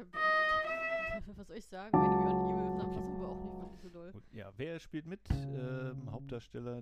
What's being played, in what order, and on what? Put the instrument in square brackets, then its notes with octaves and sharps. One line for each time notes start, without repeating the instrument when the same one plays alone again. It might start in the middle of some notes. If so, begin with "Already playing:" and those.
[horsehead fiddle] D#5
E5
[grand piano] C#2 F#3 F#4 A5 D6
[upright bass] C#3